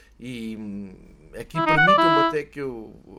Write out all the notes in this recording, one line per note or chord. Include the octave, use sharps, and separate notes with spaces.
E4
D#4
F#5
D5
E4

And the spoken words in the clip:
E hum, aqui permitam-me até que eu,